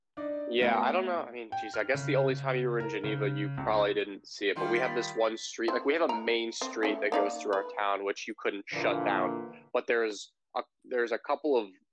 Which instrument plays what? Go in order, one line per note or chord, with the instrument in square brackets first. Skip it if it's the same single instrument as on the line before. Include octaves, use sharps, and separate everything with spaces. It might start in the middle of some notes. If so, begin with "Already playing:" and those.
[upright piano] D4 D#4 D5
B2 A3 F#4 A#4 B4 A#6
[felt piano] G5
F6
C#3
C#3
A#4
C#3
C#2
[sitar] D#3 G3 F4
[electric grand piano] A6 B6
[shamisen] C4
A#5
C4
A3 C#4
A#3 D#4 D5
B4
[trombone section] A#2 D3 E3 F3 A#3